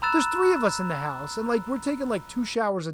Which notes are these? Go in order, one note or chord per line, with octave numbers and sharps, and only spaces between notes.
A#5 B5 E6 F#6 A6 E7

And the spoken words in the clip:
there's three of us in the house, and like we're taking like two showers a